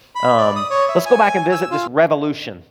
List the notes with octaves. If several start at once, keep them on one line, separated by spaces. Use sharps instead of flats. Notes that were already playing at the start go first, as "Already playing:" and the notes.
B5
D5
D#6
C#5
E5
G#5
E6
F4